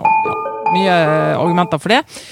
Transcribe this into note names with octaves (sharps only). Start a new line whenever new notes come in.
A5
A4
C#5
A5
A4
A4
E5
A5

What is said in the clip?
og ja, Mye argumenter for det.